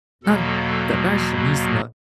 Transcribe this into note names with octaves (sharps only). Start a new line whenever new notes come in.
E2 B2 F#3 A#3 A4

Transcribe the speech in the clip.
那等待是什么意思呢？